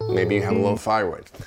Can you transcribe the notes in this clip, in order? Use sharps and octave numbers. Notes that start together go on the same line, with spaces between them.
A2 A4
F#4
G#4
A3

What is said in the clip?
Maybe you have a low thyroid.